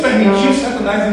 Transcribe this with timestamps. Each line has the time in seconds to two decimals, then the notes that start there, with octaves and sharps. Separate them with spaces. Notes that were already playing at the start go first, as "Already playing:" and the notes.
0.21 G3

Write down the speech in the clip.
permitiu Satanás